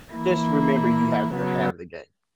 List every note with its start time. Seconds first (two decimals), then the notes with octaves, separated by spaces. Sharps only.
0.14 E3 A#3 E4
1.33 C#3 F#3 B3